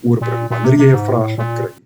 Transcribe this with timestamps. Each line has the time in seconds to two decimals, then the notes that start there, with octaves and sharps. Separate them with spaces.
0.21 A#2
0.50 A#2
0.64 C3
0.79 C3
0.94 G#2
1.09 A2
1.38 A#2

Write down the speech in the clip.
oorbring wanneer jy 'n vraag gaan kry.